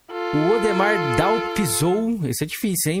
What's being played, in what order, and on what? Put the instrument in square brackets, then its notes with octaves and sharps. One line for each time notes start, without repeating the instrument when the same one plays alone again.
[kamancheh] F4 A4